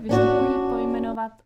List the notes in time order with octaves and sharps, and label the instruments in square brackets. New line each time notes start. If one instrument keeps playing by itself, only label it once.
[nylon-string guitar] C#4 D4 F#4